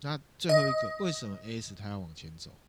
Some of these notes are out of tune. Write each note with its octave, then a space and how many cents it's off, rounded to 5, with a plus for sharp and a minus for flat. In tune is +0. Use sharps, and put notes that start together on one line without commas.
D#5 +15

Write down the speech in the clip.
那最后一个，为什么 AS 他要往前走？